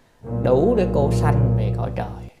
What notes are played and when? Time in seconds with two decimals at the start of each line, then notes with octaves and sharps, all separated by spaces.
0.22 B1 A#2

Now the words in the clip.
đủ để cô sanh về cõi trời,